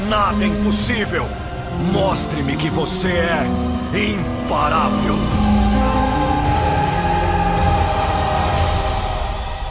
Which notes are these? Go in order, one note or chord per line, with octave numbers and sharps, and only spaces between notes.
A2
G#3
G#3
A2
B1
B1
B1
B1
F3
D3
A3
D#2
D#3
F#3
F#3
F#3
B3
A2
A2
E4
B3
A2
B3
G#3
D#3
F#2
G#3
F#2
C4
C4
D3
D2
D2
D2
F3
D2
B1
E3